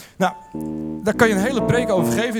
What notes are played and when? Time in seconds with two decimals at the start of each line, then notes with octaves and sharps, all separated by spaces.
0.21 A5
0.54 D#2
1.13 B1
1.58 A#1 A3 D#4 A#4
1.97 A#2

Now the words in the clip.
Nou, daar kan je een hele preek over geven.